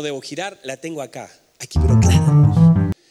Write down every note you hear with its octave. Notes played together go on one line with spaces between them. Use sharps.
D#2
A2
F2
D#3
D3
G#2
E3
G2